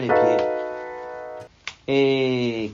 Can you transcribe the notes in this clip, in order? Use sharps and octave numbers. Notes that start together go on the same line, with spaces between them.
D#4 F#4 A4 B4 F5